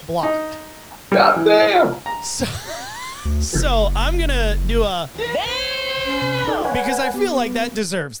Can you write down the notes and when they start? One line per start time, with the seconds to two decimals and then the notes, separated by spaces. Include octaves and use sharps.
0.23 D#4
1.12 G3
1.36 E3
2.06 A#5
3.25 D2
3.55 F#1
6.05 C#4
6.22 C3
6.47 D#4 A4 D5
6.65 B4 C#5 F#5 G#5
7.14 B3 G4